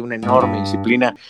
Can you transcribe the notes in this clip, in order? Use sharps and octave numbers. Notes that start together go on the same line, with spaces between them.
G#2
A2
E3
G2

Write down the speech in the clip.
una enorme disciplina